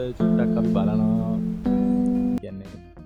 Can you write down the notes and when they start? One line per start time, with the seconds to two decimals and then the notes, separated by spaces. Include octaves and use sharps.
0.20 F3 A3
1.66 G3 B3